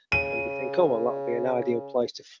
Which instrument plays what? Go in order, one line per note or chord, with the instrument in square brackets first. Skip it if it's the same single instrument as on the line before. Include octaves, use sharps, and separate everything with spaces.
[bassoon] C#3 [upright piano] D#7